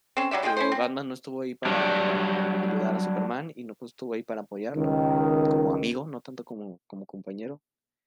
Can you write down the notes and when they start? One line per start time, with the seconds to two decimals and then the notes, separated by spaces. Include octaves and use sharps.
0.17 C4 C#4
0.31 F#3 G3 D5 E5
0.43 G#3 F4 G#4 G5
0.57 C#4 E4 C5
0.72 C4
1.65 F#3 G3 D4
4.75 C#2 D#3